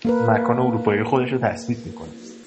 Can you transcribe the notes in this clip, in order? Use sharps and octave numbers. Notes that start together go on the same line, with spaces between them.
A#3 A#4 B4